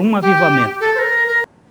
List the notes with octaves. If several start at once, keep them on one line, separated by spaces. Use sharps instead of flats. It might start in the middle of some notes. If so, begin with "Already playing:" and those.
G4
A4
C5
A#4
A#4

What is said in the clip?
um avivamento